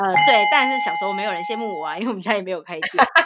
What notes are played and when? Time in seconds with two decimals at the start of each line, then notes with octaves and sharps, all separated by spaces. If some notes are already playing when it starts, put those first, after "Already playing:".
0.14 G#5 C7 F#7